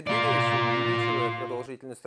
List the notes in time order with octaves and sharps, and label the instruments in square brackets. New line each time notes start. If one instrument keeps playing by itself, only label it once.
[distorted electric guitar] F4 D5